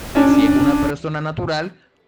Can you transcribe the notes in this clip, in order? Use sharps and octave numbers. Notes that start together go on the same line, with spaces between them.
C#4 D4